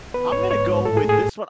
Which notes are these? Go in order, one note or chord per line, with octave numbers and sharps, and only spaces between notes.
B3 B4
G#2 C#5
G#2 C#5
G#2
A2 A4
G#4
A2
G#4